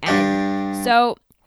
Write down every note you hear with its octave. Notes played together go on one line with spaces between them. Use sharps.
G2 D4 G4